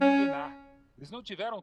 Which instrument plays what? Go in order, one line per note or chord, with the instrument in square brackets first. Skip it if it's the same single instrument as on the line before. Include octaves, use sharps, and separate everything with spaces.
[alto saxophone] C#4